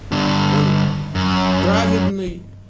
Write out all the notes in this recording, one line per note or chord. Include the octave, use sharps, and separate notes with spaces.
G2 D3
F#2